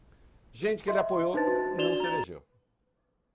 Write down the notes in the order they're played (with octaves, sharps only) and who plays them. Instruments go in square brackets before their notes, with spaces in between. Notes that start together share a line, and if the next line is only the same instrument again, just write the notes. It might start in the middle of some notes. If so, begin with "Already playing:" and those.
[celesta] D#5 E5 C6
D4 D#4 B4 C5 A5 A6
F#4
D4 F#4 D5 E7 F7 G7
A#5 A6